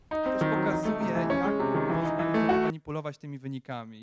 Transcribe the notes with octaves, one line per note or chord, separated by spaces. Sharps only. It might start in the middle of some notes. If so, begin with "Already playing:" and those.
D#4
C4
D#3
F#3
D#4
A3
C3
E3
C#4
G#3
C3
D#3
E3
D#4
E3
A3
F#4